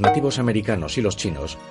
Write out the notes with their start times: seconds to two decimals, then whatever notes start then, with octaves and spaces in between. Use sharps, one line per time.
0.04 D#3 F#5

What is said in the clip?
nativos americanos y los chinos